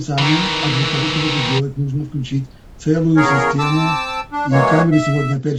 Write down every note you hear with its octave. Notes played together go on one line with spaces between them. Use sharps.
D#3 E3
E2 C#3 G#4 A#4 C#5
C4 A5 D6 E6
D4
E3 F#3 G#3 A#3 C#5
E5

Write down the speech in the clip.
самым, а для того, чтобы это сделать, нужно включить целую систему. И камеры сегодня, опять